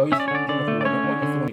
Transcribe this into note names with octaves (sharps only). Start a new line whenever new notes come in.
C#4 E5
D5
C#5
D3 D5
D3 D5
A3
D5
C#4 C#5
D3
D3